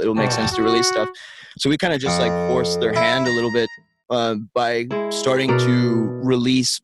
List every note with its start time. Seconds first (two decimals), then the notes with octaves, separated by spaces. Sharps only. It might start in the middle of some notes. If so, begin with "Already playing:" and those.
0.17 G3 F#4 G5 A5
0.52 F#4
2.06 F2
2.96 E4
3.26 A#5
4.91 G#3 E4
5.48 B2 A#4 D5